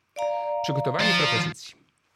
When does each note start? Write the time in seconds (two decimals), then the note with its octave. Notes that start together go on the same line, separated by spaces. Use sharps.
0.16 D5 F5 A#5
1.00 F3 F4